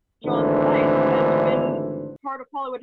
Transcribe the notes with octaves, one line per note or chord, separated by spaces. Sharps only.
G#1 D3 E3 A3 D4 C5